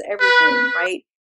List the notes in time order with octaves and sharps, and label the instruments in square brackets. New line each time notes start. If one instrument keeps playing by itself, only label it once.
[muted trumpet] B4